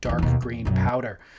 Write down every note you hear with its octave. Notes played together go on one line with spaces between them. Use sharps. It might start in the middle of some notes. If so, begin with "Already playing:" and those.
D#2 E3
D#2 B2
E2
B1 F#2